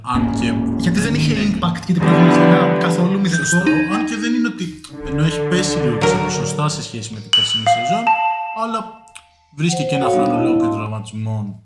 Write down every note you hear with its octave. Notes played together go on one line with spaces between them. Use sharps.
D1 G#2 A#3 C#4
D3 E3 F3 G3 B3
G6
D#4
D3
F#3 A#4
F#7
F5
A5
C5 F#5
F#4 A4 C#5 F5
G3 B3 D4 D#4
E4 D#5 A5
C6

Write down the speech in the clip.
Αν και Γιατί δεν, είχε είναι impact και την προηγούμενη χρονιά καθόλου μηδενικό. Σωστό. Αν και δεν είναι ότι. ενώ έχει πέσει λίγο και σε ποσοστά σε σχέση με την περσινή σεζόν, αλλά βρίσκει και ένα χρόνο λόγω και τραυματισμών